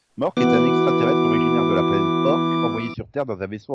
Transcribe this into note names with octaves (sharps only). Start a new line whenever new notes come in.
E3 B3 F#4 F#5 D6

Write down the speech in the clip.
Mork est un extraterrestre originaire de la planète Orc, envoyé sur Terre dans un vaisseau